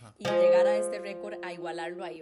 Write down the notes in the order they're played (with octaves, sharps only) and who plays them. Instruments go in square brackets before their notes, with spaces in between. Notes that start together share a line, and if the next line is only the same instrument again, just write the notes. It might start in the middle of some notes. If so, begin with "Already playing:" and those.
[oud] F3 G#3